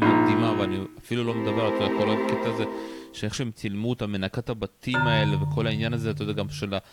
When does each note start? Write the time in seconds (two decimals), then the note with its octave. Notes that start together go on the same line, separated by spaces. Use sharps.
0.02 A#1 D#4 F4 A#5
1.23 A3 C4 E4 G4 A#4 C5
4.94 F#2 D3 A#5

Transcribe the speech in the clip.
מדהימה ואני אפילו לא מדבר, אתה יודע, כל הקטע הזה שאיך שהם צילמו אותם, מנקת הבתים האלה וכל העניין הזה, אתה יודע, גם של